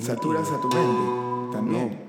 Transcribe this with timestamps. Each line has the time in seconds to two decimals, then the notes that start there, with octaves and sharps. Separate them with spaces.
0.17 B5
0.71 B2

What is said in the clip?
Saturas a tu mente también.